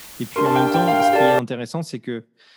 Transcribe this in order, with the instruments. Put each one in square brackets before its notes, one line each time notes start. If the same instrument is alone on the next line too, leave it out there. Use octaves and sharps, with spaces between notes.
[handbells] D4 G4 A#4 [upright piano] C6
[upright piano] A5
G5
G5
F5
G5
[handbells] G4 A#4 D5 A5